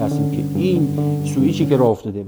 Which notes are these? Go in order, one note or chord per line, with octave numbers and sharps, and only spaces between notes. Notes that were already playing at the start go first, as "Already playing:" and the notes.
Already playing: D3 C#4
D3
G2
G2
D3
D3
G2
G2
D3 C#4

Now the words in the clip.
هستیم که این سویچی که راه افتاده